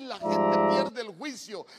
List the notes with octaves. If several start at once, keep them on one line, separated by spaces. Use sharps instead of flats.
G#2 F3 G3 D5 E5 A#5